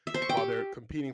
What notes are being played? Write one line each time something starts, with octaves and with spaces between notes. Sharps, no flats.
E5
C5
C#6
G5
G4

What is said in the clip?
while they're competing